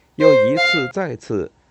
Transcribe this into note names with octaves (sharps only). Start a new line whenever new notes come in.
C5
F5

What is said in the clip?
又一次再次